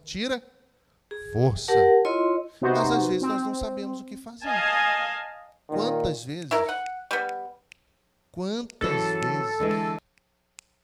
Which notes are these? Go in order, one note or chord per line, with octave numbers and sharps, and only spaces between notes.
G#4
G4 A#4 F#5 A5
E4 F4 C#5 D#5 C6
C3 B3 D#4 F#4 C5
C4
D#5 F5 G#5 A5
A#2 D#3
E4 A#4
F#5
G3 B3
C#3 E3 F#3 A4
D3 E3 G#3